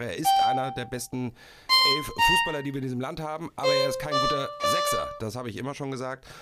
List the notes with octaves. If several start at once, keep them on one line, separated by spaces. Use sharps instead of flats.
G5
C6
A#5
C5
D5
D5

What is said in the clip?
Er ist einer der besten elf Fußballer, die wir in diesem Land haben, aber er ist kein guter Sechser. Das habe ich immer schon gesagt.